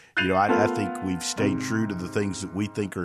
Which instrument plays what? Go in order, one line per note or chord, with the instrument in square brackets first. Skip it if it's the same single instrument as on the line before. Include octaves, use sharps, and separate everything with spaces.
[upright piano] F#6 G6 A6 C7 D#7 F7
A3 B3 F4 A4 A#4 F5
G#2 C3